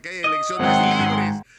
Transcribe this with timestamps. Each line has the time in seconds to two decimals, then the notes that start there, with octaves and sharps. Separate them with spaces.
0.24 D#5
0.59 G#1 D#3 F#3 G#3 C4 F#5 G5 C6
1.00 G#2